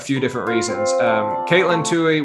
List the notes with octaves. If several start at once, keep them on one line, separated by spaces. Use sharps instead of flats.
B4
F4
C4
A5
D5
A3